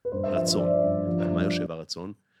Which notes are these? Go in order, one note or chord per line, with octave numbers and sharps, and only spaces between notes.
B4
G2 C5
E5
F3 E5
C5
F3 D5
G2
F3
G2